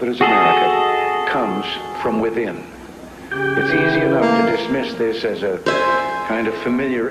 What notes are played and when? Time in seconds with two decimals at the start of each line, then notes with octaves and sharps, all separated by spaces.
0.21 F#4 G#4 A4 D#5
3.31 C#3 G4 G5
3.70 E3
4.21 A3 A#3
5.66 C5 E5 G#5